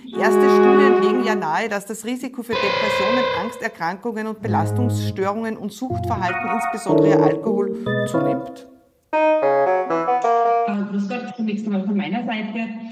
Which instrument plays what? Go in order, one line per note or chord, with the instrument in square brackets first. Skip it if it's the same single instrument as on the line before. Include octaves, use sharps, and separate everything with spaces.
[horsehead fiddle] G#3 F#4
[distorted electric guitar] B4 C5
[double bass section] G#2
[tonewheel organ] F#2 A#2 F4
F5 F#5 A#5 C#6 D#6
D#3 D4 E4 A4 A#4 C#5
G3 A#3
B2 G#3 B4 D#5 A6
C4 E4 B4 C#5 F5
[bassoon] D#4
C#3
F#3
E3
B3
A#3
A#3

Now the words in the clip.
Erste Studien legen ja nahe, dass das Risiko für Depressionen, Angsterkrankungen und Belastungsstörungen und Suchtverhalten, insbesondere Alkohol, zunimmt. Äh, grüß Gott zunächst einmal von meiner Seite